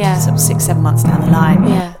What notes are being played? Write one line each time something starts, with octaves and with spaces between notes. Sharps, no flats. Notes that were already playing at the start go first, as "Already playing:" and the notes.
Already playing: D#3
A#2
A#2
A#2
A#2
B2 D#3 F3
B2 E3 F#3
B2 F3 G3
B3